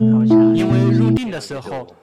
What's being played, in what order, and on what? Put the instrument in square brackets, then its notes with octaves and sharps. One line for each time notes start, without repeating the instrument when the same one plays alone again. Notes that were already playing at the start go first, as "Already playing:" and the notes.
Already playing: [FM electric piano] B2 A3
E4
B2